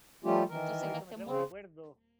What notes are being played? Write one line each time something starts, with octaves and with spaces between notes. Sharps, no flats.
F3 G3 A3 C#4 F4 G4
D#3 E3 A#4
C#3 C4